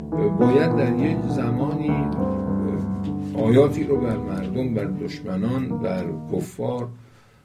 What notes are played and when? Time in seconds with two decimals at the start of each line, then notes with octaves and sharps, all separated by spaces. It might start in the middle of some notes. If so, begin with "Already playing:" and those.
Already playing: D2 D#3 E3
0.12 E3
0.41 A#2 B3
0.70 A#2
1.00 C2
1.29 D3
1.58 D3
1.89 D2
2.17 G2 C4
2.47 G2
2.76 G2
3.06 D3
3.35 D3
3.64 D#2
3.94 D#2 B3
4.24 D#3
4.54 D#3
4.83 D3
5.12 D3
5.41 F#2
5.70 D#3 A#3
6.01 D#3
6.29 D#3